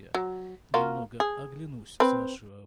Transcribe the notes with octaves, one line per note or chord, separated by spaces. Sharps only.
F#3
A#3 F4 F#4
G#4
C4 B4